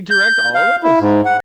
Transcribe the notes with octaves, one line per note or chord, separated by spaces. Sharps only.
G6
F5
E4
G#2
F#5